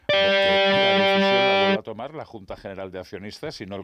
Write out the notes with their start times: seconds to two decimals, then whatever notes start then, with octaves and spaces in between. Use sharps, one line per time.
0.10 G4 D5